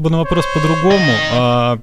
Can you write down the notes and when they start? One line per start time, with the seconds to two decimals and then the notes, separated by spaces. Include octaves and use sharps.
0.24 C5 C#5
0.91 D#3 D#5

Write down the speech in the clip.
бы на вопрос по-другому. А,